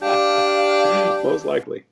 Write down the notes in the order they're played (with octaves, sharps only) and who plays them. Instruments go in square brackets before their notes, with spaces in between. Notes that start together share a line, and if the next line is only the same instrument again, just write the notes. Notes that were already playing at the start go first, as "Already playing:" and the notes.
[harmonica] D4 [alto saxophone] G4 [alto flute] F5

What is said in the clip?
Most likely.